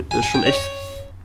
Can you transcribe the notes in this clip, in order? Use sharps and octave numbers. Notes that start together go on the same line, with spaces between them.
G#5
G#5
G5
C#5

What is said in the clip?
schon echt